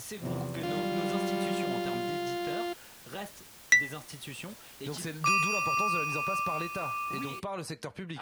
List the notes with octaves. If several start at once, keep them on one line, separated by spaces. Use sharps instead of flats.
E2 C3 F3
F#3 G3 F4
B6
D6 D#7